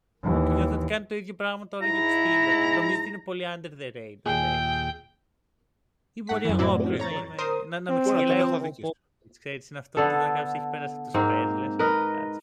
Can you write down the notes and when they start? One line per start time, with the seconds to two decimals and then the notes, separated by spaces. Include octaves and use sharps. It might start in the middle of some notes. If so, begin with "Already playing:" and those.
0.23 D#2 E3
1.82 G#2 E4 A#5
4.26 D#2 A#2 G#4 E5 G5
6.27 G#2 F#5 B6
6.45 F#2 E3
6.59 A2 C4 E4 F#4 D5
7.00 C#5 A#5 A6
7.39 A#4 C5 D#6
7.90 C4
9.97 D3 B3 A4
11.14 G#2 A#3 C4
11.79 A#4 B4 D#5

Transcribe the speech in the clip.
OK. Νιώθω ότι κάνει το ίδιο πράγμα τώρα για τους Timberwolves. Νομίζω ότι είναι πολύ under the radar παίχτη. Ή μπορεί εγώ απλώς Μπορεί, να, μπορεί. είμαι, να, να με Μπορεί να τον ξεγελάει ο, έχω ο αδικήσει. Popovich, ξέρεις, είναι αυτό ότι όταν κάποιος έχει περάσει από τους Spurs, λες, όπου κάτσε,